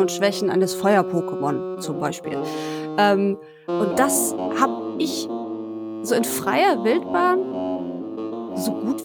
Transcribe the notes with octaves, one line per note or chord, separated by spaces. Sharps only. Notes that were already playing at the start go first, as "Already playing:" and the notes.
Already playing: F3
F#3
F#3
D#3
F3
D#3
C#3
D#3
F3
F#2
A#2
A2
F#2
A2
A#2
A2
F2
F#2
A2
A#2
A2
A#2
C3
C3
C3
A#2
A#2
F2
F#2
A#2
C3
F#2
F2
A2
A2
A#2
F#2
A2